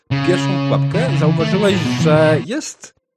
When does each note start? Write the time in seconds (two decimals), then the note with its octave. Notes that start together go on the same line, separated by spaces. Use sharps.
0.12 C#3
0.94 E3
1.08 C#3
1.24 E3
1.40 A3
1.54 F#3
1.70 A2
1.85 B2
2.01 E3
2.16 B2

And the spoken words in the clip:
pierwszą pułapkę, zauważyłeś, że jest